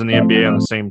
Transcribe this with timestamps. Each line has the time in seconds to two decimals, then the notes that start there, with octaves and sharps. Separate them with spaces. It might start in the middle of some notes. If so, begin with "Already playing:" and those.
0.12 A2 F3 A3 C4 D5 E5
0.35 F#5
0.46 D#5 F5